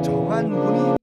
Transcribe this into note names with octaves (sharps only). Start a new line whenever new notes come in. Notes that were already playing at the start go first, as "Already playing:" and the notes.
Already playing: E2 C#3 E3
C#3 F3 A#3 D4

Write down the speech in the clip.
정한군이